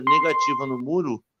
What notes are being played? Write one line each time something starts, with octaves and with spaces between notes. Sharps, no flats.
C6